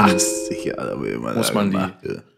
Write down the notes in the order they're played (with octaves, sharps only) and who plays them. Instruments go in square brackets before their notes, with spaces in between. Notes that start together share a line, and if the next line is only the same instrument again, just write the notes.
[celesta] E4 F4 G#4 C5 D#7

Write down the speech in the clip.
Ach, sicher, da will man Muss da man die- ja.